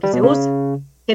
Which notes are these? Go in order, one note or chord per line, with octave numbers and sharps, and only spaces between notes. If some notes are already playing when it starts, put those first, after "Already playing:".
G3
B2
C#3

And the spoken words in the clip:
que se usa, que